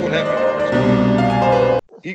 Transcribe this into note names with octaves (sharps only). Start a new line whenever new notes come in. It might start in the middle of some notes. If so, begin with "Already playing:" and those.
Already playing: D#2 D#3 G#3 D4 C5
D5
D#5
D5
C5
C5
D5
C2 B2 G3 D4
F5
G#5
C5
B4